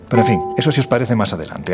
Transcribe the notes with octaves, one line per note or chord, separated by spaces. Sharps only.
F#4 G5